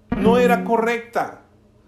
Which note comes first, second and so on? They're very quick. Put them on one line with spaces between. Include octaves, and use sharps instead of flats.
A#3 G#3 C4 F#3